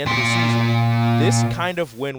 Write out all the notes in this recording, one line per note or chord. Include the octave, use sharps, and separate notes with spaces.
A#2 C6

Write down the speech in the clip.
end of the season. This kind of win